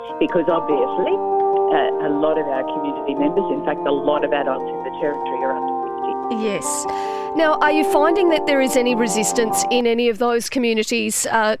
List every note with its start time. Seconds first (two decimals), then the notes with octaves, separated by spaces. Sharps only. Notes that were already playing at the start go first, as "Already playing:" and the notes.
Already playing: A#3 C5
0.09 D#4
0.29 A#3
0.50 D4
0.71 G3
0.92 D4
1.12 G3
1.32 G3
1.53 G3
1.73 A#3
1.93 D#4
2.14 A#3
2.34 D#4
2.55 D#4
2.75 A#4
2.96 A3
3.17 F3
3.36 F3
3.56 F3
3.77 F3
3.97 A3
4.18 A#4
4.38 C4
4.60 A#4
4.80 A#4
5.00 A#4
5.21 C4
5.41 C4
5.62 C4
5.82 G4
6.02 G4
6.23 G4
6.43 C5
6.64 D4
6.85 G3
7.05 A4
7.25 G3
7.46 G3
7.67 G3
7.87 F4
8.08 A#3
8.28 D4
8.48 A#3
8.68 D4
8.89 F3
9.09 G3
9.29 C4
9.50 G3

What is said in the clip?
Because obviously, a lot of our community members, in fact, a lot of adults in the Territory are under 50. Yes. Now, are you finding that there is any resistance in any of those communities uh,